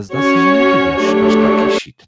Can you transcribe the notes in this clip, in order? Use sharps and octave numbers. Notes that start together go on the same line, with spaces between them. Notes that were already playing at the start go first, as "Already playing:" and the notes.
C#4 F#4 C#5
F#3 A3 D4 G4 C#5